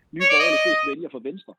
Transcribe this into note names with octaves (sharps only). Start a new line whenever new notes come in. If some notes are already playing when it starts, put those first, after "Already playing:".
C#5
D5
D#5